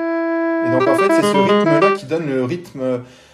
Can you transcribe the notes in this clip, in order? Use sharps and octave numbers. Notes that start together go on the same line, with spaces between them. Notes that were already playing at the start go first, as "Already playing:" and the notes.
Already playing: E4
G4
E4
G4
E4
G#3
G3
G#3
E4
G4